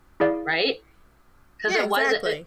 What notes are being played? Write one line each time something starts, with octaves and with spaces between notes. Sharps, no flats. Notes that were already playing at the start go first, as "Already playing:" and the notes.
E4 G#4 D5 F5